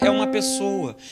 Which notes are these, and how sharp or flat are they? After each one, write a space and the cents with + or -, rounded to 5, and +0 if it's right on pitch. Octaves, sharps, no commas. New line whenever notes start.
C4 +10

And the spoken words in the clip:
é uma pessoa.